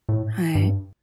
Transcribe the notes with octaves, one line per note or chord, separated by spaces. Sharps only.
A2
G2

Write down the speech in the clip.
はい。